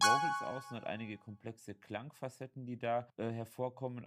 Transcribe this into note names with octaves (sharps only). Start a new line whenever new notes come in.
G#5 C#6 F#6